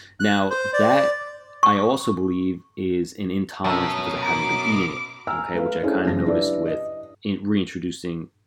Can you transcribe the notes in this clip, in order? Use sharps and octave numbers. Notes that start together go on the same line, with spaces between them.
F#6
C5
D5
C#6
F#2 B2 A5 A#5 E6
A#5 D6
G#5 A#5 E6 F6
A3 B4 F5
C#4 D4 E4 G#4 A4 C5
F#2 C#3 G#3 F5 A5 A#6
D4 E4 G4 B4 D5
D#5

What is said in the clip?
Now, that I also believe is an intolerance because I haven't been eating it, okay, which I kind of noticed with in reintroducing